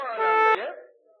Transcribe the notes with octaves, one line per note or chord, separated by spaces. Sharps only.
A4